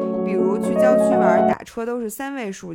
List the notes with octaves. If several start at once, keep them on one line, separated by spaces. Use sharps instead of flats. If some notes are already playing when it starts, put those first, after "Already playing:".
Already playing: F#3 A3 C#4 C#5
F#3
A3 C#4
F#3 C#5
D#5
A3 C#4
G#5
F#3 F#5
E5
A3 F#5